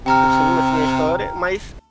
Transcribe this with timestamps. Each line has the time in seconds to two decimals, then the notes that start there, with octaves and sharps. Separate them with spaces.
0.06 C3 G5 A#5 F6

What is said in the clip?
por cima, assim, a história, mas